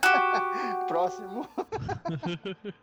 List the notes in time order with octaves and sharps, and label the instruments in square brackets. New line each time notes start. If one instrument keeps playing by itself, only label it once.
[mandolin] F#4 G4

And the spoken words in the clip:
Próximo.